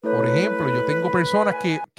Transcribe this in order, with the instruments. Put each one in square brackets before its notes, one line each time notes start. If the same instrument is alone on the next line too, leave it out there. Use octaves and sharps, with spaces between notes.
[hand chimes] A3 E4 A4 C#5 [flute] B4
[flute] G#5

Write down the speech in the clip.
Por ejemplo, yo tengo personas que,